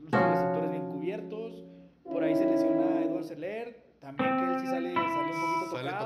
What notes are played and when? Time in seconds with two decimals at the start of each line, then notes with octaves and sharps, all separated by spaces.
0.13 F3 C#4 F#4
2.06 D#3 C#4 E4
4.19 C4
4.96 E4